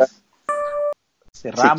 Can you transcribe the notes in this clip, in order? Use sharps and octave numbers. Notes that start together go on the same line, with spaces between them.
D5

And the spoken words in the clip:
más. Cerramos.